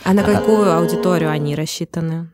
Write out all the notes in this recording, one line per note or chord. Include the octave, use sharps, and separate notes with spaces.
C3 G#3 A#3 B4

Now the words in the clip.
А на какую аудиторию они рассчитаны?